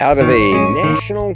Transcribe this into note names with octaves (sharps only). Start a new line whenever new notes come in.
D#3 C#5
G#3 C#4
D#3